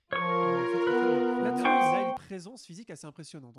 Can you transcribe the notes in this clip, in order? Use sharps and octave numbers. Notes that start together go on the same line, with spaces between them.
F3 F4 A#4 C#5 C#6
B3 B4
C5 G5 C#6